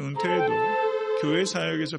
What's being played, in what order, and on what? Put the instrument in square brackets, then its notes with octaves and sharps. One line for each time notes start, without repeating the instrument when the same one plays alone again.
[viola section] A4 C5 [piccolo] A#5
[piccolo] A5
G5
A5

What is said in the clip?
은퇴해도 교회 사역에서